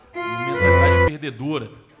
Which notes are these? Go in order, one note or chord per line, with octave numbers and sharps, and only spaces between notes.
F4
F2 B4